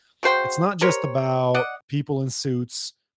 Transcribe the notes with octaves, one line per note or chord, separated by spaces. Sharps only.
C#3 F#4 C5 G5
G4 A#4 C5 C#5
D5 D#5 F#5